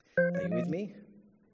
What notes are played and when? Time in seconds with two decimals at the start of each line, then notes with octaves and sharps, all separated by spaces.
0.17 F3 C5
0.35 C#5
0.43 F3
0.52 D#5